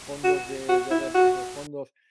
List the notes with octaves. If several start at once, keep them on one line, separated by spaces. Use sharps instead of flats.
F#4
F#4
E4
F#4